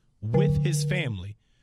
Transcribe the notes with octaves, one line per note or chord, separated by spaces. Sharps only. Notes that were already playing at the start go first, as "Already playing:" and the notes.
D3